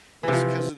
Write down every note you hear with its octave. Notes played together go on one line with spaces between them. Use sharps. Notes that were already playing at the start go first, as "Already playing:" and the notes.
C3 E3 F3